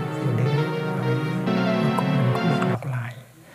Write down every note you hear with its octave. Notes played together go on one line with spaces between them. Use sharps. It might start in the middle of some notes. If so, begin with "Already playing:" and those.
Already playing: C3 D#3 F#3 A4
A4
A#4
A#4
B2 F#3 A3 C4 E5
F5
E5
F5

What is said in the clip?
diệu đế ở huế, và cũng mình cũng được đọc lại.